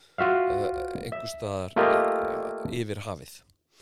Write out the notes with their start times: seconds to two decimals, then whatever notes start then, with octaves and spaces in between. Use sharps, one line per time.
0.18 F4 F#4 E5 F5
1.12 E5
1.76 A3 A#3 F4 G4 D#5